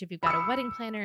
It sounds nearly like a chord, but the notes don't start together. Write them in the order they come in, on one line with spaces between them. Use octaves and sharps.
B5 E6 C#7